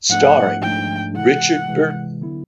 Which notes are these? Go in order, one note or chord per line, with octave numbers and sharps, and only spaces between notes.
G#2 F3 A3 D4 F#5
G#2 F3 A3 D4 G5
C3 E3 G#3 F#5
C3 E3 G#3
D3 F#3 B3 E4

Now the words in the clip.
starring Richard Burton